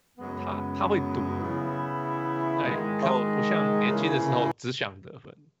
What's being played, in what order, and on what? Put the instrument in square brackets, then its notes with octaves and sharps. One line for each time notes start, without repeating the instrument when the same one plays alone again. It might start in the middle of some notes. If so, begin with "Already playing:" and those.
[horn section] F#2 C#3 G#3 B3
C#3 E3 B3 E4
G#2 D#3 G#3
C#3 E3 A#3 E4 G#4